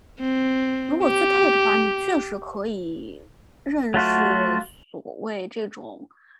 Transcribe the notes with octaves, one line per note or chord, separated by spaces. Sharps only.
C4
G4
F#3 A3 F4 F#4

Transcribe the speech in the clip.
如果去 Tate 的话，你确实可以 认识所谓这种